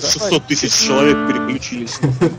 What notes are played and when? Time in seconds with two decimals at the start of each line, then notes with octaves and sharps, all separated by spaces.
0.81 A3 D4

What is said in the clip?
600 тысяч человек переключились.